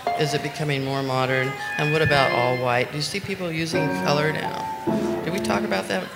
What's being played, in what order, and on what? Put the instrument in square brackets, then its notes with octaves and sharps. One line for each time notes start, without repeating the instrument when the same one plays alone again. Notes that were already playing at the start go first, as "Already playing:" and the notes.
[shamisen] F5
[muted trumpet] G#4
[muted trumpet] G#5 [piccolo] A6
[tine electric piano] F3 [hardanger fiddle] C6
[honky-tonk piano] F#2 F#3 C#4 G6 D7
G5 A5
F2 G#3 A3 E5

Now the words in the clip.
is it becoming more modern? And what about all white? Do you see people using color now? Did we talk about that?